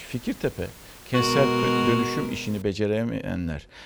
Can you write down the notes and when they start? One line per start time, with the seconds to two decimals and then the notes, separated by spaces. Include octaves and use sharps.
1.15 B2 G#3 F#4 A#4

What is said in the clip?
Fikirtepe, kentsel dönüşüm işini beceremeyenler,